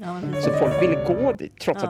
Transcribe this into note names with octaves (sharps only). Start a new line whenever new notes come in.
D3
C#5
G#1 D5
D#5
D2 D5
C#5
D5
C3
E1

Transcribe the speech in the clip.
Ja, så folk ville gå dit trots Ja.